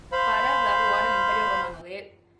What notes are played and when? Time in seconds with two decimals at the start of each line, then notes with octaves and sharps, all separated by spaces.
0.12 C5 F5 B5